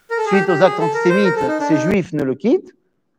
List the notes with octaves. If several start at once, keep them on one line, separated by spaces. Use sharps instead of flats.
A#4
A4
G#4
G4
G4
G#4
A4
A#4
C5
A#4
A4
D#4
D4
D#4